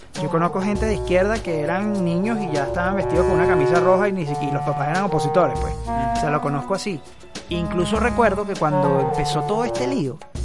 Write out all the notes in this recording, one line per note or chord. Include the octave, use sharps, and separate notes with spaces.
F#3
F3
D#3
D3
B2
A#2
A#2
B2
D3
B2
A#2
A#2
A#2
B2
D3
D#3
A#3
B3
G#3
F#3
F3
D#3
D3
D#3
A#2
B2